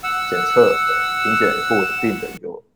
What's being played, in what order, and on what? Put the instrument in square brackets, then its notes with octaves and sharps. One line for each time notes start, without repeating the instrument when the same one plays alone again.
[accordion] F#5 E6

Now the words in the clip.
检测品检不稳定的一个